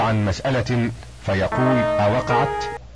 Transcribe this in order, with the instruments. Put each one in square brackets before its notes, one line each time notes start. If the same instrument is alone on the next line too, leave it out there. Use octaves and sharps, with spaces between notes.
[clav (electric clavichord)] A3 [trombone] D#4
[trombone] G#4 [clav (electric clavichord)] A#4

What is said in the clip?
عن مسألة فيقول أوقعت؟